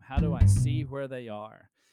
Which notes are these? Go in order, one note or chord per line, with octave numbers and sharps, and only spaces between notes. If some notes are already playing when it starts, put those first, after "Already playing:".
A2 E3
G2
B2